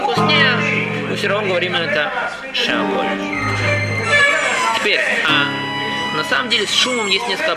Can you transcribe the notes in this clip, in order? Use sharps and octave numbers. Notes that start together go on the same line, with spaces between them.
A#2 E3 G#3 A4 C6 D#6
G3 A#3 D4 G4 D#5
G#1 C7
G#2 C#3 C#4 B5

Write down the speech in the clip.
вкуснее, мы все равно говорим это шаколь. Теперь, а на самом деле с шумом есть несколько